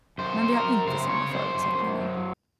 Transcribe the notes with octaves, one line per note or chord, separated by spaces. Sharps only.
F#2 C5
F#2
A#4
F#2
C#3 C5
C#3 C#5
F#2 C5
F#2
F#2
F#3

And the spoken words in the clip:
men vi har inte samma förutsättningar.